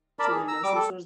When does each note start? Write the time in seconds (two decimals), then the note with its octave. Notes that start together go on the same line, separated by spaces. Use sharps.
0.19 A#4 D5 A5 B5
0.31 G#4
0.48 A#5 E6
0.63 G3 D6
0.75 A4